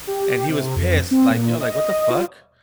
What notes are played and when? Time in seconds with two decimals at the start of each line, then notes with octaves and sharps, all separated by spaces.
0.07 G4
0.49 C3
0.76 F2
1.11 C4
1.30 A#2
1.61 D#5
2.10 F4